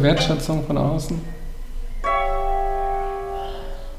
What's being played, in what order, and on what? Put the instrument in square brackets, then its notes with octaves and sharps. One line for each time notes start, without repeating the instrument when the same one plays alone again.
[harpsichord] C5 D#5 F#5 G5
[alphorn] G4 [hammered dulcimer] C#5 E5 [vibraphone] F5 G5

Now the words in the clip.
Wertschätzung von außen?